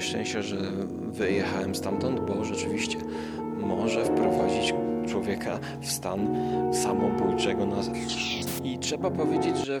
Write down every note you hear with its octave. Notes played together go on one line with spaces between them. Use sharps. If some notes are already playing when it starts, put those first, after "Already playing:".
Already playing: F#1 F2 D#3 F#4 A#4
F#1 F2 D#3
F#1 F2 D#3
F#1 F2 D#3 A4
A#4
A4
A#4
A4
A#4
D#2 D#3 A4
A#4
A4
A#4
A4
A#4
D#2 D#3 A4
A#4
F4 A4
D#5
C#5
C5
D#2 D#3 F#4 A#4
C#5 F5
A#4 C#5
F4
D#2 D#3
D#2 C#3
D#2 C#3 D#4 F#4
F#4 A#4
D#2 C#3 A#4
A4
F#4
F4 A4
D#2 C#3
F#1 F2 C#3
F#1 F2 C#3 F4
D#4 F#4
F4 A4